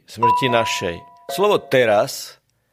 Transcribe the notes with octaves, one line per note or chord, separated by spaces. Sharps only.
B5
F5
C#5 F5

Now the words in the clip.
smrti našej. Slovo teraz